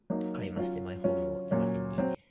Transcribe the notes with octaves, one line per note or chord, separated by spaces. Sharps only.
F#3 A#3 D#4
F#3 C#4 F4
F#3 C#4 F4
A#2 F#3 C#4
F#3 C4